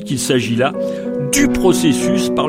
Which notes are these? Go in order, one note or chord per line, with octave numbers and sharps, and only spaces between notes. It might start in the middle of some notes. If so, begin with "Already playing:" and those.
Already playing: G#3 C5
B2
G3
B3 C#5
B3
B2
F#3
B2 D5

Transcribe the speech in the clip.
qu'il s'agit là du processus par